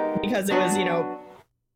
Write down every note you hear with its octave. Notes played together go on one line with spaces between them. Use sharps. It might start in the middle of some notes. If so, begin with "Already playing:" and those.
Already playing: G#3 B3 D#4 G4 A#4
F#3 B3 D4 F#4 B4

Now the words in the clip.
because it was you know